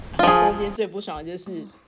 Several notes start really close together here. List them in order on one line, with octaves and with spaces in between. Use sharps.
F4 F3 G#4